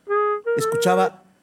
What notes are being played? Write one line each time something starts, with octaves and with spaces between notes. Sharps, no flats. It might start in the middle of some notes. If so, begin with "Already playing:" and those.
G#4
A#4
A4
A#4